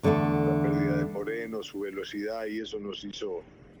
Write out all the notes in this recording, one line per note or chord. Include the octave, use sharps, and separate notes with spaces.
E2 D3 A3 D4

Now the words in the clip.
La pérdida de Moreno, su velocidad y eso nos hizo